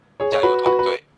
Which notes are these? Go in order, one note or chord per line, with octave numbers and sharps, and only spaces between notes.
G#4 C#5
C#5
F#4 B4
F#4 B4
B4